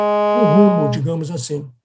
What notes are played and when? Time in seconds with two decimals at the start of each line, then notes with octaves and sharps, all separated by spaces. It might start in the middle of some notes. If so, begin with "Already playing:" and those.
Already playing: G#3